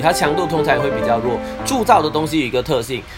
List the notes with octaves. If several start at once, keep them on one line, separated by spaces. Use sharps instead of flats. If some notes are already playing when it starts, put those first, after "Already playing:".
Already playing: C4
G4
G2 A4
G4
G2 A4
D5
C5
A3
D5
C4
A2
A2